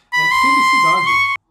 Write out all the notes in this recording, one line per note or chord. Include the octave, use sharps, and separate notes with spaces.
B5
C6
C#6